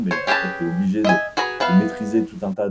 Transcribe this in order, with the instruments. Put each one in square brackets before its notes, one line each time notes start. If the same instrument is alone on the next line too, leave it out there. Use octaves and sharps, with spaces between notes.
[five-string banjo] C5 C#5
C#4 G4 G#4 B4 A5
D#5 E5 G#5
F#4 G#4 B4 A#5
B3 B4 E5 F5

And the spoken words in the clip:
mais en fait, tu es obligé de, de, maîtriser tout un tas